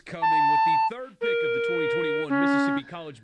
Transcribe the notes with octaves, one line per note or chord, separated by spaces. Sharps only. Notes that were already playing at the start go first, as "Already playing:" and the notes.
A5
A#4
C#4